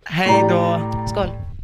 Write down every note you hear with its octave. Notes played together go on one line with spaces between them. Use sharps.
A2 G4 D5 A#5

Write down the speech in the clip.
Hej då! Skål!